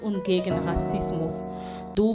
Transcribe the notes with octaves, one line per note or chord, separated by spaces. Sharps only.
B4
C#5
D#5
D#2 D#3 F#3 A#3 C#4 E5
F#5
F#5